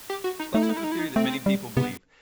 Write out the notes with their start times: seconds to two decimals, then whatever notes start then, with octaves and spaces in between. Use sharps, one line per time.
0.10 G4
0.24 F#4
0.40 D#4
0.54 A3 D#4
0.63 E4
0.70 D#4
0.77 E4
0.84 D#4
0.92 E4
0.99 D#4
1.16 A3 C4
1.46 G3
1.77 C3 B3